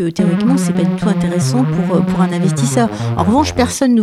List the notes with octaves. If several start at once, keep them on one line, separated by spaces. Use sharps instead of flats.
G#3
F#3
G#3
F3
F#3
F3
F#3
F3
C3
C#3
D#3
F3
F#3
F#3
F3
F3
D#3
C#3
C3
G#2
A#2
F#2
F2
F2